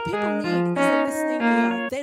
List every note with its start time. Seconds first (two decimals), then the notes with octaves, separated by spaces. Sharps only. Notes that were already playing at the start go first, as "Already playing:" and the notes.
Already playing: A#4
0.13 G#3 G#4
0.44 F3 F4
0.76 C#4 D#4
1.07 D#4
1.40 A#3 F4
1.71 C#5